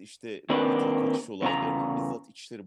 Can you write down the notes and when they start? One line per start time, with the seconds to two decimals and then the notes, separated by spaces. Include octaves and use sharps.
0.50 D#3 A#3 C4 D4 B4
1.42 E2 C#3 A#5